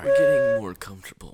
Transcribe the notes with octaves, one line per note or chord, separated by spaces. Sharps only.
C#5